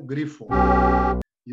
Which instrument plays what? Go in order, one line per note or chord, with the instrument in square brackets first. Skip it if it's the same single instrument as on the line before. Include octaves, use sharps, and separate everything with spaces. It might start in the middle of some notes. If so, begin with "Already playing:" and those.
[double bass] B1 [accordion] C#4 G4